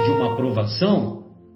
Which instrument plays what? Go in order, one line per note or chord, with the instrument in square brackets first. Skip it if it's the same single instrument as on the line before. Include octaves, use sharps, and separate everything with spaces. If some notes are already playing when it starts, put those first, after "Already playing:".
Already playing: [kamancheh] A#4